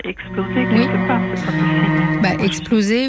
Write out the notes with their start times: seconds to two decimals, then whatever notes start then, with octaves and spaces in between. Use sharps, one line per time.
0.22 A#2 F#3
1.42 D#3 F3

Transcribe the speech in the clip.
exploser Oui. quelque part, c'est pas possible. Bah, exploser